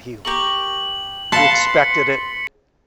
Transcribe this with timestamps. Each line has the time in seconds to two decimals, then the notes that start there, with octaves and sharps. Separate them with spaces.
0.25 G4 A#4 C#6 F#7
1.32 B4 F5 A5 C6 A6 B6 C#7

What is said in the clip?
healed me. We expected it,